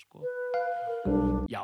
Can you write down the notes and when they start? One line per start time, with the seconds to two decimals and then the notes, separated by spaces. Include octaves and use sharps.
0.22 B4
0.54 F5
0.87 A#4
1.05 B1 G3 D4